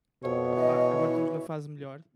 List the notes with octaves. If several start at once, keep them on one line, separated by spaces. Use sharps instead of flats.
F2 B2 C#5
E3 D#5
E4